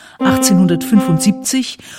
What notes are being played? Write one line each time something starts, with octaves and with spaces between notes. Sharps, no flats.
C4
C4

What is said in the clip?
1875